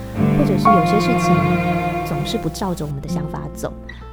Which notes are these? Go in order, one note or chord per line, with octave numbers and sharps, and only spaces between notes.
G2 D3 A3
D#3 F3 F4 F5 C#6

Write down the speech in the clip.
或者是有些事情总是不照着我们的想法走，